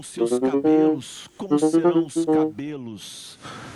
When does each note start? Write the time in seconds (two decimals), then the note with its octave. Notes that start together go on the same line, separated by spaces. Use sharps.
0.20 A#2
0.31 B2
0.42 C3
0.53 C#3
0.64 D#3
1.51 D3
1.62 D#3
1.73 E3
1.84 F3
1.95 E3
2.16 E3
2.28 D#3